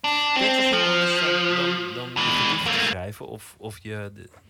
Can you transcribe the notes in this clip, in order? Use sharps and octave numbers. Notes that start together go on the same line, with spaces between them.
D4
C4
F3
E3 G#3
A3 A#3